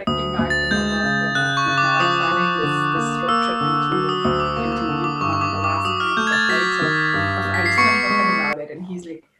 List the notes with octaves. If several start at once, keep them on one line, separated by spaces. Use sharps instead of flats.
D2 D#6
D2
A6
G#3 G6
C#3
C#3 F#6
C#6
C#3
D6
F3 D#6
F3
D3
A#3
A#3 E6
D3
F#3 E6
D#6
D2 D#6
D6
A#3 C#6
D6
D3
D6
G2 C#6
C#6
D6
G2
D6
F#3 D#6
F6
A3 G6
G#6
A6
F#3 B6
D#3
G2
G2
B6
C7
B3 C#6 C#7
G#3